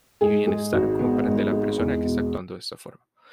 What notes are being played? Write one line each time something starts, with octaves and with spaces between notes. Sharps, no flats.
G#2 G#4
G#3 G#4
G#1 F#4
B3
G#2
G#3
E2
B2